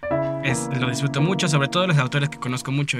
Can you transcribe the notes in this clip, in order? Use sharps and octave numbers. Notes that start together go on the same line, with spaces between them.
D5
C#3 E4 E5
E3 A#3
C#3
E3 A#3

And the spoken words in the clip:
es, lo disfruto mucho, sobre todo los autores que conozco mucho.